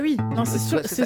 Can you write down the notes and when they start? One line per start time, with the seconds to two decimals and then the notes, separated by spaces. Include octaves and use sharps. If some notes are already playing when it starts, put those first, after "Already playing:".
0.19 A2
0.31 C#3
0.38 B2
0.46 A2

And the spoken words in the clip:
oui, non, c'est sûr, c'est ça.